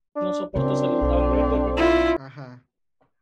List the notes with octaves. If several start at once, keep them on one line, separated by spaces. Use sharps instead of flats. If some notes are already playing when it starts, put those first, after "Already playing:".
D4
F#2 C#3 C4 D4 E4
B1 F2
E4 F4